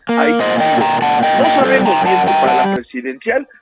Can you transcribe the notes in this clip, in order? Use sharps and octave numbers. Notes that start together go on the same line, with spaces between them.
A#3
A#2 C5 D#5
D#5 G5
A#2
G5 A#5
A#2 F#5 A5
D#5 G5
A#2
D#5 G5
G3 A4 C5
G5 A#5
F#2
F#5 A5
G3 G5 A#5
F#5 A5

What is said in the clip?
hay tiro. No sabemos bien si para la presidencial,